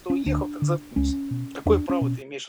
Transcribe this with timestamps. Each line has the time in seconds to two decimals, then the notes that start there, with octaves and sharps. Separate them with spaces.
0.10 C#4
0.26 D2 D4
0.62 D3
0.96 C#2 C#4
1.31 B2
1.66 E2 D4
1.89 C#4
2.01 B2